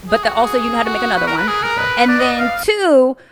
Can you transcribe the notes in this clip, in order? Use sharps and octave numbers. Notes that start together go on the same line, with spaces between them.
G#4
F#4
F#4
G#4
F#4
B4
A#4
B4
G#4
A#4
B4
D5
D#5
F5